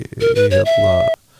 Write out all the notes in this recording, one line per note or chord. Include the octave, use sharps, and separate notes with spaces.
A#4
B4
C#5
E5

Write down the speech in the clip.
í hérna